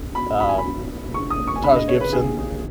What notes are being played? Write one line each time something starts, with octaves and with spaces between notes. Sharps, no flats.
B2 B5
B2 B5
G#5
B5
B2
B2
C#3 C#6
D#6
F#1
C#6
G#5
C#3 B5
D#5
C#3 C#5
B4
D#2 G#4
C#3